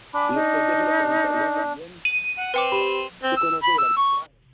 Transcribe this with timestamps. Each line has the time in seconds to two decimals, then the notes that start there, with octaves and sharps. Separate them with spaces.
0.14 D4 G#5 B5 D6
0.33 D#4
2.05 D#7 F#7
2.37 F#5
2.54 C4 B4 G5 D6
2.72 G4 B5 E7
3.23 C4
3.37 E6
3.63 B5
3.78 E6
3.97 C#6